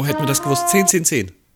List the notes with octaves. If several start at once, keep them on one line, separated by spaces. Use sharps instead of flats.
D#4
F4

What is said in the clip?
Oh, hätten wir das gewusst. 10, 10, 10.